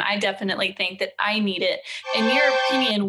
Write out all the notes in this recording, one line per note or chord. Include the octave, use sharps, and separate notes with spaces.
C5 G5 A5 C#6 D6 G6